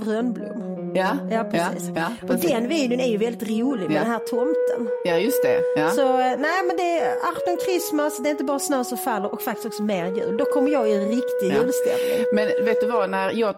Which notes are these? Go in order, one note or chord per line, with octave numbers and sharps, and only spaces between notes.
F#3
G#3
F#3
F3
F#3
F#3
G#3
F#3
F3
F#3
G#3
F3
F#3
A#3
G#4
A#4
B4
A#4
B4
A#4
B4
A#4
B4
C#5
B4
A#4
G#4
B4
B4
A#4
C#5
B4
G#4
F#4
G#4
A#4
B4
B4
C#5
B4
B4
A#4